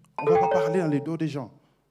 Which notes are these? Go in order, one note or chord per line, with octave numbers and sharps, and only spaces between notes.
A5
A4
G5
A#5
C#5